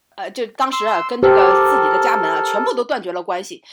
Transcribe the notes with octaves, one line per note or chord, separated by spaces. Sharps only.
C6 E6
G4 A4 A#4 C5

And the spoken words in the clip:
呃，就当时啊，跟这个自己的家门啊，全部都断绝了关系。